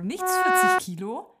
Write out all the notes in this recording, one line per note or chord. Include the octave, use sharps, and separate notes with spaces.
F#4